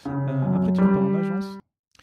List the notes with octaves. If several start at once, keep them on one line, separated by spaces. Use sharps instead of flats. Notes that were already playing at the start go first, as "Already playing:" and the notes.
C#3
F#2
G3